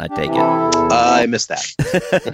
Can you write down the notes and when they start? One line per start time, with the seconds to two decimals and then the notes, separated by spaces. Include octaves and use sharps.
0.10 D4 G4
0.22 C3 E3
0.35 E4 A4
0.60 E2
0.97 C3 E3